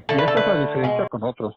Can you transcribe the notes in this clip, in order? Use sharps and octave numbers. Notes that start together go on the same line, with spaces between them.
D3 A3 A4
B4
A4
B4
B2 G#3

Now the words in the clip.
Y esa es la diferencia con otros.